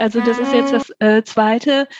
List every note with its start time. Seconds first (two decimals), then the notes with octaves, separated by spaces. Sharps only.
0.16 B3
0.43 C#4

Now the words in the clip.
Also das ist jetzt das äh, Zweite.